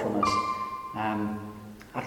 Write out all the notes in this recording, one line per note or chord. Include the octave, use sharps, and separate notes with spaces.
C6 D6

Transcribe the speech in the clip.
from us. Um, I'd